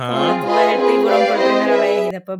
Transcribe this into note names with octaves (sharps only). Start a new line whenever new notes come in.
C4 F4 G#4
F4 G#4 B4 D#5 G#5
C4 F4 G#4 B4
G4 B4 D5 F5
C4 E4 G4 C5 D#5
G#4 B4 E5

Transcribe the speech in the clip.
como que tú ves el tiburón por primera vez y después